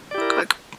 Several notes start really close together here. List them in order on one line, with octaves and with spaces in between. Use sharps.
D5 G4 E4 A#4